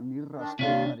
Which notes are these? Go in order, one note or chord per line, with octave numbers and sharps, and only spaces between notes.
D#3 D4
D#2 C3 C#4 D4 F4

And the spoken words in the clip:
nýra stjórnar